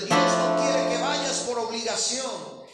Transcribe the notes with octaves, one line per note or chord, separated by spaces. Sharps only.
F3 A3 D4 E4 F#4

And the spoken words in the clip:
Dios no quiere que vayas por obligación.